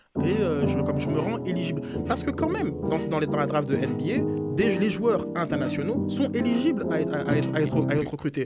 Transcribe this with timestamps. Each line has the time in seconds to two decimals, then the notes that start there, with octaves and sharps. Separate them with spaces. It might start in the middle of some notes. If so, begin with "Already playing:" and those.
0.15 F2 D3 G3 B3 D4
0.61 F2 D3 G3 B3 D4
1.04 B2 G#3 C#4 E4
1.49 B2 G#3 C#4 E4
1.93 E2 C#3 F3 A3 D4
2.38 E2 C#3 F3 A3 D4
2.82 E3 G3 A#3
3.27 E3 G3 A#3
3.72 G#2 D#3 G#3 B3
4.16 G#2 D#3 G#3 B3
4.60 E3 G3 A#3 D4 G4
5.05 E3 G3 A#3 D4 G4
5.50 G2 D#3 G3 B3 D4
5.94 G2 D#3 G3 B3 D4
6.39 F3 G#3 C4 E4
6.83 F3 G#3 C4 E4
7.28 C3 E3 G3
7.72 C3 E3 G3